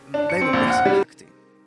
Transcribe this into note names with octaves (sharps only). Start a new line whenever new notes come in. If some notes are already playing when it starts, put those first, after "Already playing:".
D4
C#7
C4
A#1
F#5
G3